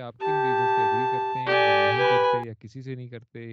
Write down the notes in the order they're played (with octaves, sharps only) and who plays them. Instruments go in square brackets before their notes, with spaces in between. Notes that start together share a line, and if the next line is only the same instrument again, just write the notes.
[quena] G4 [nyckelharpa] A5
[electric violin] G4 [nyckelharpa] A4 G#5 [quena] D5
[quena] B4 [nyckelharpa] G#5 B5